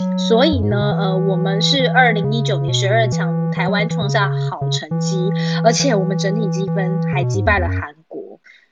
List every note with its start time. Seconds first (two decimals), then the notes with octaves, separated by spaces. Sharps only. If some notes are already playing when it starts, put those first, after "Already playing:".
Already playing: F#3
0.53 F#2
0.62 G#2
0.71 B2
0.81 C#3
0.91 E3
1.79 E3
2.24 C#3
2.68 B2
3.12 E3
3.57 E3
3.68 F#3
3.79 E3
3.90 E3
4.02 C#3
4.61 C#3
4.91 E3
5.79 E3
6.67 E3
7.13 C#3
7.23 B2
7.34 G#2
7.46 E2
7.57 E2
7.68 F#2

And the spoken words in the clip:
所以呢，呃，我们是二零一九年十二强，台湾创下好成绩，而且我们整体积分还击败了韩国。